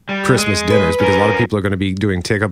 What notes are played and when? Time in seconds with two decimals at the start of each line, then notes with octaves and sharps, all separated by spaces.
0.09 G3
0.38 G#3
0.70 B4
1.00 C#4 A#4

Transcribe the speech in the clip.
Christmas dinners because a lot of people are going to be doing takeout.